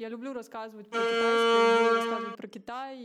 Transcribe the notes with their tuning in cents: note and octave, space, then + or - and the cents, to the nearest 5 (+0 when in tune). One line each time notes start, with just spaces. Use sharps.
A#3 -20